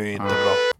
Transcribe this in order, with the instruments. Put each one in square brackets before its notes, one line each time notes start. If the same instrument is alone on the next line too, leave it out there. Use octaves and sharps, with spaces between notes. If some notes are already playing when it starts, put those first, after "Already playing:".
[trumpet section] C4 D#4 F#4 A4 B4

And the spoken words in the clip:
ju inte Ja. bra.